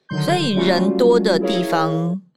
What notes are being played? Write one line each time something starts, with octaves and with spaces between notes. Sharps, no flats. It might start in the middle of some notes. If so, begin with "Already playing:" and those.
D3 D#3 F#3 C6 G6
F#3 G3 A3 C#4 F4 F#4
E4 G#4 A#4 C#5 F5